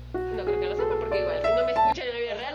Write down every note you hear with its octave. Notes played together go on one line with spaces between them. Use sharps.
F#4
G#4
A4
D5
E5
A5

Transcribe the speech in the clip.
no creo que lo sepa porque igual si no me escuchan en la vida real